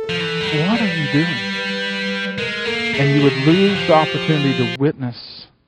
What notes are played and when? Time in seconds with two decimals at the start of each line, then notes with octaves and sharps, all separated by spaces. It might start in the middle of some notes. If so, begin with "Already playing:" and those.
Already playing: A4
0.09 F3
0.20 E3
0.41 G3
0.47 F#3
0.75 G3 D5
0.80 B4
1.56 B4
2.38 G#3 A#4
2.65 A#3 A4
2.94 A3 G#4
3.20 D#3 G4
3.48 E3
3.69 F#3
3.75 F3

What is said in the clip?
What are you doing? And you would lose the opportunity to witness